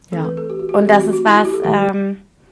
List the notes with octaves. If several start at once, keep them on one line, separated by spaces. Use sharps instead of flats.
E3 A3 C4 A4
B4
A4
G4
F#4
G4
A4
E3 A3 C4 G4
F#4
F#4
E4
F#4
G4
A4
D#3 F#3 A3 G4